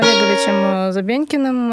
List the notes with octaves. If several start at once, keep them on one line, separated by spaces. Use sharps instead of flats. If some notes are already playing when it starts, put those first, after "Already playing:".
C#4 A#4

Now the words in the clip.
Олеговичем э, Забенькиным